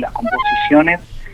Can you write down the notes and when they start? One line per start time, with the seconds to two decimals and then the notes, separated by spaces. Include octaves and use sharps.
0.25 E5
0.31 F#5
0.37 C6
0.44 G#5